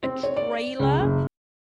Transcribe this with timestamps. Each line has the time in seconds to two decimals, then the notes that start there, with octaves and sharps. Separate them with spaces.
0.03 C4
0.23 C#5
0.36 D5
0.79 C#2
1.00 F#1